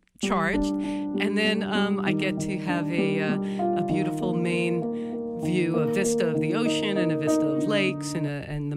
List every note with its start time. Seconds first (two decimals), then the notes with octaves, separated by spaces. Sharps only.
0.23 G3
0.53 D4
0.84 D4
1.14 G3
1.45 G3
1.75 G3
2.07 D#3
2.37 D#3
2.67 D4
2.98 G3
3.29 G3
3.59 F4
3.89 D#3
4.20 A#3
4.51 A#3
4.82 A#3
5.12 A#3
5.42 D#3
5.74 A#3
6.04 A#3
6.34 D#3
6.65 D#4
6.96 D#4
7.27 D#4
7.58 D3
7.88 D3